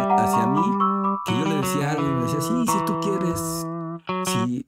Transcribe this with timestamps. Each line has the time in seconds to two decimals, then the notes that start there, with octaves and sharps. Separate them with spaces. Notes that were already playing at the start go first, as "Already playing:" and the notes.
Already playing: G3 E5 G5
0.10 F#5 A#5
0.33 A#5 C#6
0.57 B5 D6
0.80 C#6 E6
1.04 B5 D6
1.28 F#3
1.46 G3
1.63 F#3
1.81 D3
1.98 E3
2.68 E3 A#5 C#6
4.09 F#3
4.27 F#3